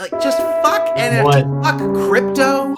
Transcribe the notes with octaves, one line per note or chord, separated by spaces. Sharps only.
E4
E4
E4
C#3
C#3
C#4
G3
G3
C#4